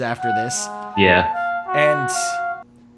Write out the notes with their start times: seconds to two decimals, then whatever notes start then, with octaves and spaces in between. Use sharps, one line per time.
0.20 F#5
0.54 G#3
0.95 A5
1.34 F5
1.68 F#4
2.15 F5